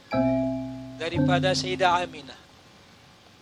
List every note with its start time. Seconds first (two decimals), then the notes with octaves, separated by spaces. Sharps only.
0.11 A#1 B2 C4 E5 G#5 D7
1.14 F#2 D3 C4